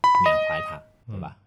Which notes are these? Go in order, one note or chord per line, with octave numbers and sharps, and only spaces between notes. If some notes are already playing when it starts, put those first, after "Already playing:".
B5
B5
D#5